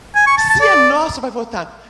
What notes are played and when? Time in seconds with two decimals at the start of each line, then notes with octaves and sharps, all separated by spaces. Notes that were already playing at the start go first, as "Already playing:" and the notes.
0.15 G#5
0.27 C#6
0.38 A5
0.49 A5
0.61 D5